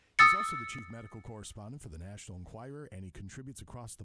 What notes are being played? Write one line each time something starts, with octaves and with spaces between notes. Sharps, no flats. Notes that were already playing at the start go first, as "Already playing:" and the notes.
D#6 E6 A6 C#7